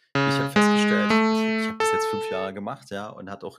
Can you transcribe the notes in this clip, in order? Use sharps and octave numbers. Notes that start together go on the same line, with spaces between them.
C#3
G#3
A3
A4